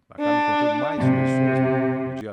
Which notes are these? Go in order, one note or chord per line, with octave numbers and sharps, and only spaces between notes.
D4
C3